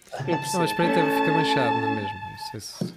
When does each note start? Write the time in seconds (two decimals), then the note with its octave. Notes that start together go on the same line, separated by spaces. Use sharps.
0.26 A5
0.82 A3 C#4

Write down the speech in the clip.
Eu Não, mas preto é- fica manchado na mesma. Não sei se.